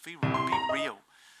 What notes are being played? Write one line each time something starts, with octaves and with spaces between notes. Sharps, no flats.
C2
C6
A#5
D#5